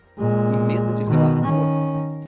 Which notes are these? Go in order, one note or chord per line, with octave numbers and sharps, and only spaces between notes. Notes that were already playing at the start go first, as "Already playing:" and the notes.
A#2 G#3
B2 D#3
D#3 C#4